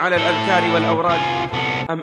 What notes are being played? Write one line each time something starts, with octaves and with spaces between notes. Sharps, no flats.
A2 A4 A5
C2 F4 G#5
C2 B3 A4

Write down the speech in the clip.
على الأذكار والأوراد؟ أم